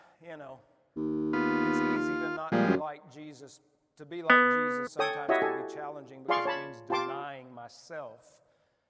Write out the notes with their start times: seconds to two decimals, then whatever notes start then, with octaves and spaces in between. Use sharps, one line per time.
0.97 D#2
1.33 B3 F4
1.96 F4
2.52 A#2 F3 G3 G#3
2.68 F#2
4.30 B3
4.99 A4 C#5 G5 D#6
5.29 E4 F#4 G4 C#5 D#5 E5
5.42 G4 A4 G#5
6.28 F4 G#4 D5 F5 C6 C#6
6.45 C#5 A5 B5
6.90 F4 G4 A5 C6 D6